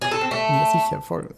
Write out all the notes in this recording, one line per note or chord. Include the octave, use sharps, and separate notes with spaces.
G#4
A4
C4
A3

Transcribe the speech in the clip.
Ja, sicher, voll.